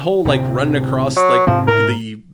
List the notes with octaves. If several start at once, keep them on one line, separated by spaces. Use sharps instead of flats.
D1 C3 C4
F#3
G#2 C3 F3 C4
G#2 A#4